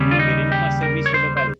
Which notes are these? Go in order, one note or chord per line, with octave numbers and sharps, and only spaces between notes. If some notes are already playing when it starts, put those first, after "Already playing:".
Already playing: D#2 C#3 G3
F4
D#4
G4
A#4
C#5
C5
C5